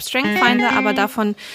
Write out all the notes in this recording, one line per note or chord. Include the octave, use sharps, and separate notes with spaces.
G#3
F#4
G#3
G#4
C4